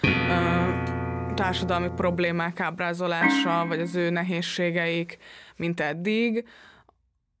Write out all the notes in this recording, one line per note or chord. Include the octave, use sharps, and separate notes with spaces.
F2 B2
G#3 C#4 D#4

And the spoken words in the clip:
ö, társadalmi problémák ábrázolása, vagy az ő nehézségeik, mint eddig.